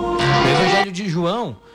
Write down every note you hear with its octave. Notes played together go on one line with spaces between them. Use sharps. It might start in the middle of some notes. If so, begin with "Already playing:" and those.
C#2
F4 B4
F#4
G4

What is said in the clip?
No Evangelho de João,